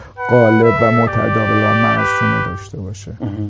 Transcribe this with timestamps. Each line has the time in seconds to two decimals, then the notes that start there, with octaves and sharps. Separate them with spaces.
0.18 B4 F#5
0.48 B4
0.63 E5
0.78 A4
1.08 G4 D5
1.97 B4